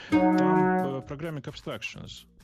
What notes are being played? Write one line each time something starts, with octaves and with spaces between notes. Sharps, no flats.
F#3 D#4